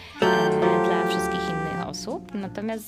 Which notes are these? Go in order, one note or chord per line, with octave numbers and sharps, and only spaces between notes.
F#3 A3 F4 G4 G6
F3 F#3 F4 G4